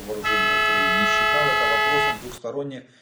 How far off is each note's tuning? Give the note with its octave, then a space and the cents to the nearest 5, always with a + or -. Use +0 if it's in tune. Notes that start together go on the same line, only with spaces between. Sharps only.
G#4 +45 E5 +0